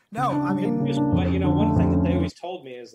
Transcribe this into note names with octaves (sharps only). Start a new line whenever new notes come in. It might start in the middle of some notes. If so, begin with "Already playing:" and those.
C#3
D4
G3
A#3
C#3
D4
F2
C#4
D3
A3
F2
C#4